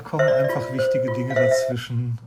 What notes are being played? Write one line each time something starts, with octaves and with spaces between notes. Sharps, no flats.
C5 E5
D5
D5
F4
C5
F4
F5
C5 E5
E5